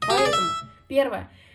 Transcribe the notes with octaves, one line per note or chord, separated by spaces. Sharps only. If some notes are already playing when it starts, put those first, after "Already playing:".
D#5
G4
G#4
D5
E5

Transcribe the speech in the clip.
Поэтому, первое,